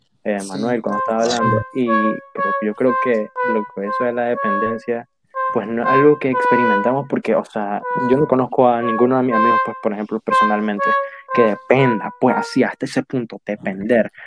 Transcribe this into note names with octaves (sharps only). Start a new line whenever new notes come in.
C5
C5
C#5
C#5
C5
B4
C5
C#5
C5
C5
B4
B4
C#5
C5
C5
C#5
C5
B4
A#4